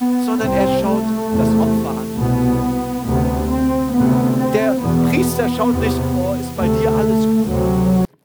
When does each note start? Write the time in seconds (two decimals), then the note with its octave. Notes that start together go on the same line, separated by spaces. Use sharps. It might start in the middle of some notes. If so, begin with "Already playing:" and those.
Already playing: B3
0.41 C2 C3 C4
0.85 A3
1.30 E2 C3
2.17 C2 B2 B3
3.06 D2 C3 B3
3.49 C4
3.93 D2 C3 B3
4.37 C4
4.82 E2 B2 B3
5.70 E2 C3
6.58 D2 C3 A3
7.47 D2 C3 F#3